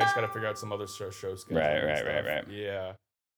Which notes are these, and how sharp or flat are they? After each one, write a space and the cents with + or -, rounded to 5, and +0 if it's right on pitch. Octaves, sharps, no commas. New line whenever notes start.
G4 +0 G5 +30